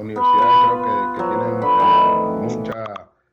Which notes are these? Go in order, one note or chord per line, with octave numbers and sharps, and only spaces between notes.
B3
F4 B4
F3 F#3
D3 B5
A2 D#3 E3